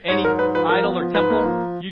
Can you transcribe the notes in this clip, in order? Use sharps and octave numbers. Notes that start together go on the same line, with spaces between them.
G#2 C#5
F#3 A#4
G#2 B4
F3 B4
F3 A#4
B3
F3
G#2 B4
A#3
F3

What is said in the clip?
any idol or temple, you